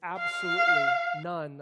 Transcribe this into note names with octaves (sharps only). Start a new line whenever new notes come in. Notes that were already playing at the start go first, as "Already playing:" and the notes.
F5